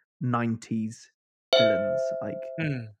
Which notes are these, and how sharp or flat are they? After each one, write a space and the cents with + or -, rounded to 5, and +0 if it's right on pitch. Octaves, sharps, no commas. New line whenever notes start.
C5 +0 E5 +0